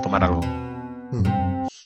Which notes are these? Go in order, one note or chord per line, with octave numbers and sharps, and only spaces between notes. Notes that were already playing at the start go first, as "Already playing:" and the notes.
Already playing: C3
F#2
E2
B2
F#2
G2 C3
F#2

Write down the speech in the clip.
tomar algo. Uh -huh.